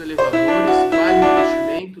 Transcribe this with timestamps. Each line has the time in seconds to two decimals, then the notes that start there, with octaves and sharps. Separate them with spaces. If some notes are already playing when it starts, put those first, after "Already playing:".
0.18 C5
0.33 E4
0.48 D4
0.67 F#4
0.92 E4
1.07 F#4
1.22 D4
1.37 E4